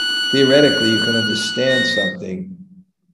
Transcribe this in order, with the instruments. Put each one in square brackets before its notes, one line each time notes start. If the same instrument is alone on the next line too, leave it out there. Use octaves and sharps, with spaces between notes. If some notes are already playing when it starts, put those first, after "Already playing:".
Already playing: [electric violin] F#6
A#6